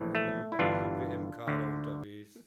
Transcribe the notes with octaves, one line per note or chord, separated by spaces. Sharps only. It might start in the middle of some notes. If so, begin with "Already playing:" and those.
Already playing: A#1 A2 E3
A3
E4
G1 G2 E3 D4 F4
D2 D3